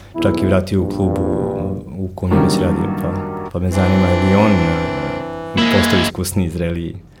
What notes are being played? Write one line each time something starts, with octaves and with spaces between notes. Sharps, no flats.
B1 E2 E4
A#1 G2
G2 D#3 F#3 G3 A#3 C#4
E3 C4 D4
G#3 A#3 E4